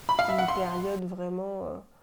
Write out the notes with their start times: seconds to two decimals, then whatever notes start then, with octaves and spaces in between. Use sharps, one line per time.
0.09 B5
0.19 F5
0.29 E5
0.38 F#5
0.48 C6